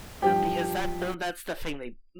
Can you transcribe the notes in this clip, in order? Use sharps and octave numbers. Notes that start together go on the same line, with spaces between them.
G2 F3 G4 G5